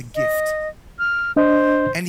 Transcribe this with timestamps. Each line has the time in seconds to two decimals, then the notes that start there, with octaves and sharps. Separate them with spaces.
0.15 D#5
0.99 F6
1.36 D4 C5 D#5